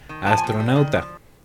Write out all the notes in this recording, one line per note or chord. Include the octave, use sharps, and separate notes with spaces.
D#3
F3 A5
G#5
A#2 G5
G3
D#3
F3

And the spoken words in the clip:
Astronauta.